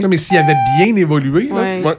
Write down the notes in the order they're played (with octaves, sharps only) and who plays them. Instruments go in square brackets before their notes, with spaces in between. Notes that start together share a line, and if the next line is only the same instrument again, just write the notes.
[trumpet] G5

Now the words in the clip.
là, mais s'il avait bien évolué, là, Ouais.